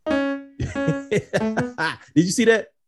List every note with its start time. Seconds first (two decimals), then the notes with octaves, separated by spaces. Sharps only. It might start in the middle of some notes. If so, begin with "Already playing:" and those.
0.06 D#4
0.11 C#4
0.75 C#4
1.40 A3
1.57 B3